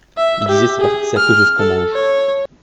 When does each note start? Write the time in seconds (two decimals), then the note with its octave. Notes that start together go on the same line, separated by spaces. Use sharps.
0.18 E5
0.48 G4
0.81 G#4
1.17 F6
1.58 A4
1.94 C#5